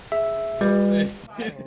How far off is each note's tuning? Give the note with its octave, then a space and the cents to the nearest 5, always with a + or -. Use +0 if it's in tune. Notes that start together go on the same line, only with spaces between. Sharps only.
G#4 +5 E5 +0
G3 +45 F#4 -40 B4 -5